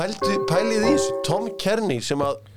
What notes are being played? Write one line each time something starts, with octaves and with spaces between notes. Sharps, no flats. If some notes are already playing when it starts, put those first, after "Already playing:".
Already playing: G5
C#4 G4 C5
F4 A#4 C#5
E4 G4 C#5 G5